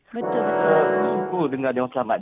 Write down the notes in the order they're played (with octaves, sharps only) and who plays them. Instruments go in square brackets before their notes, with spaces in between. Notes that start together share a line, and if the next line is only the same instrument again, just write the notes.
[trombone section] G#2 D3 E3 F#3 A#3 F#4